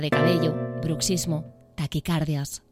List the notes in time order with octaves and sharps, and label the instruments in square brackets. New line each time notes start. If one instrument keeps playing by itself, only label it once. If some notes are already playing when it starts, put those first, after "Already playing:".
[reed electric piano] B2 A#3 C5 D5 E5 A6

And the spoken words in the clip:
de cabello, bruxismo, taquicardias,